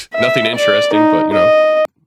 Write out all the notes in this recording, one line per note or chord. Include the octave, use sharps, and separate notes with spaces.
E5
D5
D#4
D#5